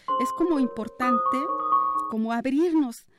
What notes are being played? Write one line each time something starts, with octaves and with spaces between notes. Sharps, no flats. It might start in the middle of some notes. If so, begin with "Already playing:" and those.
C#4 G#4 C5 C6
F4 A#4 C#5
F4 C5 D#6
C#6
D#4 A#4 C#5 C#6
D#6
C#6
C#6
D#4 G#4 C#6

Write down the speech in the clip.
es como importante como abrirnos